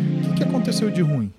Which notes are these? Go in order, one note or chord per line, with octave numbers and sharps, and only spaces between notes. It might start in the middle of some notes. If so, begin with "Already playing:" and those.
Already playing: D3 F3 G#3 C4
D#5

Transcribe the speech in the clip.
que, que aconteceu de ruim?